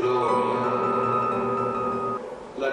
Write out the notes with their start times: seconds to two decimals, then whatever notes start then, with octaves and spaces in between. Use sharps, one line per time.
0.02 B2 D#6
0.22 C#6
0.28 G3 A#3 B5
0.53 B2 D#6
0.64 E6
0.73 D#6
0.80 G3 A#3 E6
0.93 D#6
1.03 B2 E6
1.12 D#6
1.22 E6
1.31 G3 A#3 D#6
1.57 B2 E6
1.75 D#6
1.83 G3 A#3
1.92 D#6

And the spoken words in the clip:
gloria la